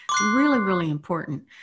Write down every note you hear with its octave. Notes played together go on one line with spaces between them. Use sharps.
C6 D6 F#6 C7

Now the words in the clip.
It's really really important.